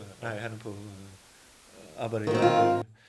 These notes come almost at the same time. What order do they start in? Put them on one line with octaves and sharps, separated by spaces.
D#3 F#4 C4 D#4 F4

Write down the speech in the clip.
Ja. Nej, han er på øh, arbejde hjemme i dag.